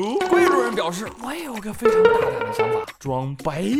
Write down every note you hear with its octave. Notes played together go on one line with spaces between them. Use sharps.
F#4
F4
F#4
A4
A#4
B4
A#4
A4